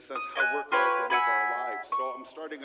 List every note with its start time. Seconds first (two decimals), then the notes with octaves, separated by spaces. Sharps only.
0.15 D#6
0.35 D#5 G#5 D6 F#6
0.72 F4 G4 B4 C#5
1.10 E5 F#5 G#5 B5
1.92 C#6